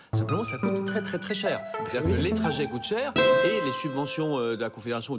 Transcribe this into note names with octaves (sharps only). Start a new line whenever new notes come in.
A2
D#6
D7
G3
F#6
B6
E5
A4
F2
A3
G5
C5 E5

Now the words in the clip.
Simplement, ça coûte très, très, très cher. Ben C'est-à-dire que les trajets coûtent cher et les subventions euh, de la Confédération ou